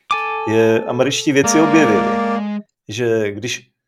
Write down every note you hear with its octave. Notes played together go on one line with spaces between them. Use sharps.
A4 G#5 D6
G#3 A#3 A#4 D5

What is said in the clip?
je američtí věci objevili, že když